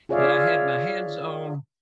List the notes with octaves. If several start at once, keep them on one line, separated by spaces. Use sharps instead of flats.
F4 G#4 C#5 D5 E5 F5